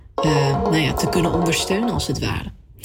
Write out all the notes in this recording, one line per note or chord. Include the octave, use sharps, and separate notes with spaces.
C#5
A#4
C#4
G#3
A#3
G#3
F#3
G#3
A#3
G#3
D#3
F#3
D#3
F#3
F#3
F#3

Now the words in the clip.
uh, nou ja, te kunnen ondersteunen, als het ware.